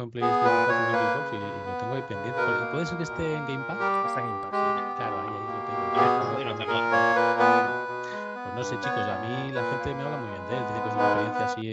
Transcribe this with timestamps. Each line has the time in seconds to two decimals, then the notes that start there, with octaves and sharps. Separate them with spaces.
0.21 B3 G#4
0.45 A#2 B4
0.68 A#2 C#5
0.93 A#3 B4
1.17 C#3
1.41 C#3
1.65 B3
1.89 C#3
2.13 C#3
2.37 B2 A#4
2.60 A#3
2.84 B2
3.09 A#2
3.32 A#3
3.56 A#2
3.80 G3 G4
4.03 A#3
4.28 G2
4.51 G#3 G4
4.75 B3
4.99 G#2
5.24 B2
5.47 A#3
5.72 B2
5.96 B3 G#4
6.20 A#2
6.43 A#2
6.68 A#2 A#4
6.91 A#3 C#5
7.16 A#2 B4
7.39 B3 B4
7.64 B2
7.88 B2
8.11 G#3
8.35 B3
8.59 G2
8.83 B3 C#5
9.07 A#2
9.31 A#2
9.54 A#2 B4
9.79 A#3
10.03 A#2
10.26 G#3
10.51 B3
10.75 G#2
10.98 G#3 B4
11.17 B4
11.23 B3
11.34 B4